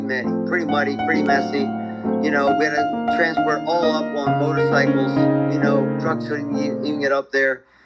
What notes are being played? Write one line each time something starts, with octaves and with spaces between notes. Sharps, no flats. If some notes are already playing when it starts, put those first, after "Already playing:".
Already playing: A2 C4
F3 A3 C4
A2 F#5
F#5
F#3 A3 C4
F5
A2
F#3 A3 C4
D#3 F5
F5
A#3
F5
D#3 F5
A#3 D#5
C#3 F5
A#4
A3 C4
C#4
C#3 D#4
A3 C4
A#2
A3 C4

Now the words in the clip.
muddy, pretty muddy, pretty messy. You know, we had to transport all up on motorcycles. You know, trucks couldn't even get up there.